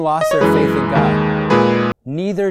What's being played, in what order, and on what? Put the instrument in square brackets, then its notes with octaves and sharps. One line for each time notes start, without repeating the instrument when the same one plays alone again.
[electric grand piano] D#5
C#5
F#2 E3 G#3 G#4 B4
D#2 D#3 G#3
A#2 G#3 G#4 B4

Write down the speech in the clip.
lost their faith in God. Neither